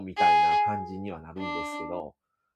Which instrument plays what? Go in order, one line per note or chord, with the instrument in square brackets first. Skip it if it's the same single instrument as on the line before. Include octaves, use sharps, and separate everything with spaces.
[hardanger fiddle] G#4
D4